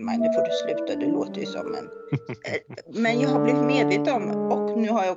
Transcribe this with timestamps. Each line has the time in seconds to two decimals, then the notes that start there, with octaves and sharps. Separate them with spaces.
0.01 A#3
0.19 E5
0.34 B4
0.47 D5
0.73 E4
0.87 D4
1.08 F#3
1.23 G3
1.43 A#4
1.63 A4
3.07 D3
4.16 G#3